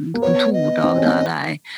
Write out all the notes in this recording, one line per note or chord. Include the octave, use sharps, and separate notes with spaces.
A#3
B3 C#5
D#5
C4
C#4
C4